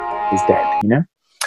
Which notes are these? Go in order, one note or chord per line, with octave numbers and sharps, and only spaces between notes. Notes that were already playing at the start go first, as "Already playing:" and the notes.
Already playing: F4 G#4 A#4
G#3
G#3
C#4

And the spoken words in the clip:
is dead, you know?